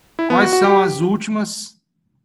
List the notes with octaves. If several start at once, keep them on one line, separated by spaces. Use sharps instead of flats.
E4
B3
F#4
F#4
G4